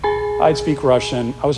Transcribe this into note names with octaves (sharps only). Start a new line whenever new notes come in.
G#4 G#5 B5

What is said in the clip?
I'd speak Russian. I was